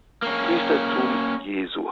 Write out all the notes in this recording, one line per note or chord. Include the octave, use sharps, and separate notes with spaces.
A#3 C#4